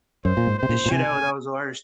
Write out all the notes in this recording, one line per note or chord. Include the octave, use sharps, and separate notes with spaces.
F#2 C5
A#2
G#2
C3 C5
A#2
A#2
C3 G#5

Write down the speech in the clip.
the shit out of those Irish.